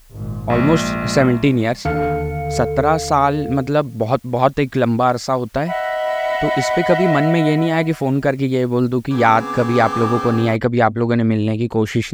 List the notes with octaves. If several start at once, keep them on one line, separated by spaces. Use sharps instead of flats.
G#1 A#2
A#1 G#3
D#2 D3 A4 F5 C#7
D#5 E5 F#5 B5
C#3 B3 C4 D6